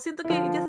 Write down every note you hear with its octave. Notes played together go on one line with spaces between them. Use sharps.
E4
D3 F3 F4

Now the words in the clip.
siento que ya se